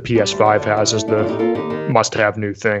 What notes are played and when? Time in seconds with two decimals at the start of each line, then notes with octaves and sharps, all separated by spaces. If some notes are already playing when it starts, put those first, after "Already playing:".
0.15 G3 D4
0.31 D2
0.46 D3
0.61 D2
0.77 A2
0.92 A3
1.08 A3 D4
1.18 D4 F4
1.23 A2
1.29 D#4 G4
1.39 A#3 F4 A4
1.55 D#2 D#4 G4
1.70 D#3